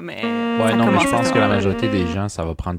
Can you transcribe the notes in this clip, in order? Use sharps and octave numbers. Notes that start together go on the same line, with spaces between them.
A#3
C4
D#4
C#4
C4
C4
A#3
G3
A#3
C4
A#3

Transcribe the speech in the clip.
Mais. Ouais, ça non, mais je à pense que la majorité des gens, ça va prendre